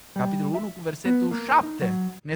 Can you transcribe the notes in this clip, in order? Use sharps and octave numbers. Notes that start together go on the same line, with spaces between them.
G3
E5
B3
A#3
D#4
F#3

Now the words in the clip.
Capitolul 1 cu versetul 7 ne